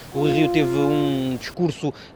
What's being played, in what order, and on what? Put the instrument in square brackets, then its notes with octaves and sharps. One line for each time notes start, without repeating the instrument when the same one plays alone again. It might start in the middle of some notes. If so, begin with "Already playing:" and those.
[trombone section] F4